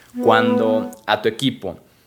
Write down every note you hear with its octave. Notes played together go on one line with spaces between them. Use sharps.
B3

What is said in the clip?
cuando a tu equipo,